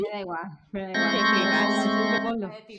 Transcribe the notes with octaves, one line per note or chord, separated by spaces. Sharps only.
G#3 A3 C4 C#6 G6 A#6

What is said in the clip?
Me da igual, me da igual. Te flipas. ponga, Sergio.